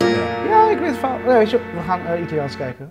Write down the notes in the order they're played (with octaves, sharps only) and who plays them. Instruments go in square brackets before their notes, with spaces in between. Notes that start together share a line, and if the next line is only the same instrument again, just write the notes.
[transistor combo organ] F#2 A3 [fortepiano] A#2 [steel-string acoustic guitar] A#4